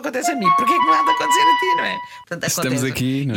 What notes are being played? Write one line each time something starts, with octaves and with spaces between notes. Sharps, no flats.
F5
C#6
C#6
B5
C#6
B5
B5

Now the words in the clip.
acontece a mim? Porquê é que não há de acontecer a ti, não é? Portanto, Estamos aqui, é?